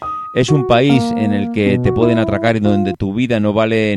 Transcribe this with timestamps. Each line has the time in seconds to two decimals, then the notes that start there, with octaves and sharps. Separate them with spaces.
0.02 D#6
0.48 F#4
0.90 A#3
1.66 B2
1.85 F#4
2.01 E4
2.65 F4